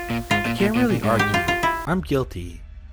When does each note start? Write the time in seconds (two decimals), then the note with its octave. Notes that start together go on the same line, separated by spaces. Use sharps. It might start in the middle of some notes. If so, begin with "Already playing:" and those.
Already playing: F4
0.10 A#2
0.31 G#2 F4
0.45 A#2
0.60 A#2
0.76 A#2
0.90 A#2
1.04 G#2
1.19 G4
1.34 F4
1.48 F4
1.63 E4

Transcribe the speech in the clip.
I can't really argue, I'm guilty,